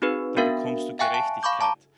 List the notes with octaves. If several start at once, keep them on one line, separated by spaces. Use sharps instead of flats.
C4 D#4 F#4 G#4 B4
B3 D4 F#4 A#4 E5 F5
E5 F5 G5 G#5 C#6 F#6
A5
F5 B5 C#6 D6 G6
A5 A#5 D6